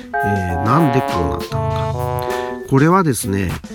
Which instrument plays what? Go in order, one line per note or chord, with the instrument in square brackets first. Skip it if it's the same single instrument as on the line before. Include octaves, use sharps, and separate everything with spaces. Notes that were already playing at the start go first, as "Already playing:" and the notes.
[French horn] G#4 [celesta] F5 G#5 G6
[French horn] C#3 [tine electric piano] F#5
[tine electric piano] F4 A4 [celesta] C6
[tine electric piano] F2 A2 C#3 [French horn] A3
[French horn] B2
[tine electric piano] F#4 G4 A6